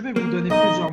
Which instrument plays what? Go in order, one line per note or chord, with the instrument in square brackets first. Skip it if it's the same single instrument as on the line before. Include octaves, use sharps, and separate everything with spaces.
[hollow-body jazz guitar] A#3
[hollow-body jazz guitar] B1 [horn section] D#4 D#5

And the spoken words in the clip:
vais vous donner plusieurs